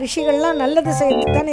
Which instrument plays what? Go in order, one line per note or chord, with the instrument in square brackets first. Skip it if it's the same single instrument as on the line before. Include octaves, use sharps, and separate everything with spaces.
[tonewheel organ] A#4 D5 A#5
[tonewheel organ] C#3 [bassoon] C4
[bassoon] D2 [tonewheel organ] A#3 B3
[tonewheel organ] F2 B2 G#3